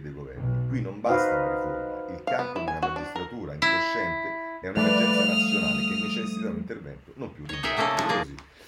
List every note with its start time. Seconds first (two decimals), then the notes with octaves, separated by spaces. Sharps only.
0.36 B1
1.07 D#4 F#4 B4 C5 D#5 F5
2.27 F5
2.39 B3
2.56 E4
2.68 G#5
2.82 F#4
2.96 D4
3.16 A#4
3.62 E4
4.77 F3 G3 A3 B4 D5 F6
5.29 D#6
7.49 C#5 D#5
7.63 D#4 G#4 A#4 D#5 E5
7.77 C3 A3 A#3 C#4 A4
7.97 F3 G#3
8.09 A#3 G#4 D5